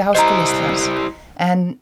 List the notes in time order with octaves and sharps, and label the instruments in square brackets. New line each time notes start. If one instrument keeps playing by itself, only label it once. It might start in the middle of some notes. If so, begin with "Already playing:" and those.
[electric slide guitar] E4 G4 C5 [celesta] D#5 A#5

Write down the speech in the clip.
í Háskóli Íslands en